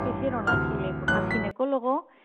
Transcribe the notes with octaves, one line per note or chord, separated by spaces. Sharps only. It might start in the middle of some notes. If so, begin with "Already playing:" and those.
Already playing: A1 G2 E3
D2 C3 E3 F6
A1 A2 F#3 F#6
B6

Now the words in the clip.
que hicieron al, ginecólogo